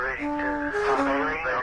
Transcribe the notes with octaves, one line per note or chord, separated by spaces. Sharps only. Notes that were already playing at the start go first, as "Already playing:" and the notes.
D4
G#4
C#4